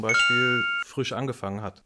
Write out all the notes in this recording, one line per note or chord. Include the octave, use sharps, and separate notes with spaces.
C#7
F6
F7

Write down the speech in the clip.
Beispiel frisch angefangen hat.